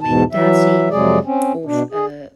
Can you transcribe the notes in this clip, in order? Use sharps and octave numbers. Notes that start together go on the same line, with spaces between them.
E2 G#2 B2 A5
E3 F#3 E5
F2 C3 F#3 G#3 G#4 D5
C4 C#4
B2 D4
G#4